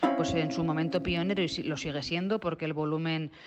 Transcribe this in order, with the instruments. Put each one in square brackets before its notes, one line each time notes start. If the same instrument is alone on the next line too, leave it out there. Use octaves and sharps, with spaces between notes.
[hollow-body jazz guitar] C4 C#4 E4 F5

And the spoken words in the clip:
pues en su momento pionero y lo sigue siendo porque el volumen